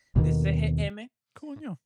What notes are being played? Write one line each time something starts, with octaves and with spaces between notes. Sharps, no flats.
D#2 B2 D3 D#3